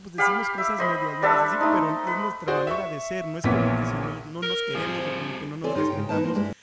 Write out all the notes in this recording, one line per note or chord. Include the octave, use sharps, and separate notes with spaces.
G4 F5 B5
E5
C5 D#5 B5
G3 D4 A4 E5
A3 D#4
B4
F#4 G#4 C5 D5
E5 C#6
A#1 A#2 E3 B3 C#5 B6
A#4
F3 G3 C4 G#4
C#3 C4 A4 D5 G#5 A5
D#4 F4 G4 C#5
G#2 C#3 G5
B3 D#4 E4 B4 C5 A5
E3 A#3 C4
G2 G3 G#3 E4